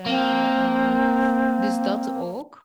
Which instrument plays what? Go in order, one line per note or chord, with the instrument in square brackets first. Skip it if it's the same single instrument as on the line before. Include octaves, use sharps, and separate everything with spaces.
[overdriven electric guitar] A#3 [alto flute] C4